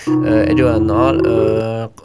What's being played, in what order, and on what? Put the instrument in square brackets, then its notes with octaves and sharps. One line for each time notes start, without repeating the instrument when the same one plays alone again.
[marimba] C3 D#4 F4
F2
D#4
D#3
D#4
F2
C3 E4
F2 E4
D#3
E4 F#4
F2
C#3 G4 A4